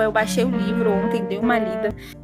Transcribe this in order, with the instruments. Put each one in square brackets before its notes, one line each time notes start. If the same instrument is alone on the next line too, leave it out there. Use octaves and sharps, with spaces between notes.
[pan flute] F#3
[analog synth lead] A#3
A3